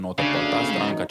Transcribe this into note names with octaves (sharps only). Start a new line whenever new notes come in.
D2 C#3 D4 F5
F#2 B2 D#4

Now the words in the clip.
noter, pol ta mhm. stranka, uh -huh.